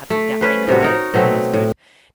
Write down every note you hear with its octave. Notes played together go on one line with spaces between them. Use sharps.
A3
C#4 B4 C5
A2 C3 G3 F#4
D#4 A#4 C#5
B2 F#3 A3 C4
A2